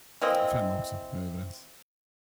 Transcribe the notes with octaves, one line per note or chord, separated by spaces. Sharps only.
E3 A#3 C4 D#5